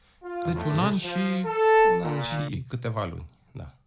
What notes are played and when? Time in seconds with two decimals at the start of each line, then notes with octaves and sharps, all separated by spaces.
0.23 F4
0.56 A2
1.03 F3
1.46 A4
2.03 A#2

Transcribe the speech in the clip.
Cam deci atunci, un an și... Un an și un câteva luni da.